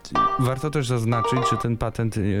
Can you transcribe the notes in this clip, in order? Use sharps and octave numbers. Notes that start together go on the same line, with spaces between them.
G4
G4
A#4
F4
G4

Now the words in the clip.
warto też zaznaczyć, że ten patent e,